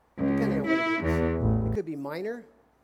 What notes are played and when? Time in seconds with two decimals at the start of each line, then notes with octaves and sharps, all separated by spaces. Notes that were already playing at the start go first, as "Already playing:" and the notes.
0.15 C#2
0.66 E4
1.01 E2
1.39 A1